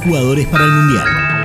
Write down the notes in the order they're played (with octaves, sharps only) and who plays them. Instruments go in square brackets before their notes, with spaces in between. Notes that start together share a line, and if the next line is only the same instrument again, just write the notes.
[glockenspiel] D7
D#6 F6 G6 A#6 D#7 E7
F6 G#6 A#6 C#7
E7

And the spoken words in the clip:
jugadores para el Mundial.